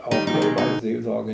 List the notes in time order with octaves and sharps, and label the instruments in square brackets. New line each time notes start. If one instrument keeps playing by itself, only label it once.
[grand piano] D#3 G3 [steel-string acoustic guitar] D#4
[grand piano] F3 [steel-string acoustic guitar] D#4
[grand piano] C3 D#3
[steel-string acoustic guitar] G#3
[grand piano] B2 D3 [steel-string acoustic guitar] D#4